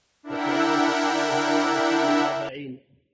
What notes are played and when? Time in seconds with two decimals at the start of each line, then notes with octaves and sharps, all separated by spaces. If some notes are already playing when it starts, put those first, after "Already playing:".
0.23 D4 E4 A#4 E5 F#5 G5